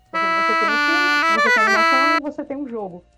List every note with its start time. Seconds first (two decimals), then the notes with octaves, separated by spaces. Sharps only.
0.14 E4
0.68 D4
1.22 E4
1.37 D5
1.47 B4
1.57 A4
1.67 G4
1.76 E4